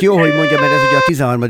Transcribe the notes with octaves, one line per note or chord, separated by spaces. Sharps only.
D5
C5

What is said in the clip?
jó, hogy mondja, mert ez ugye a 13.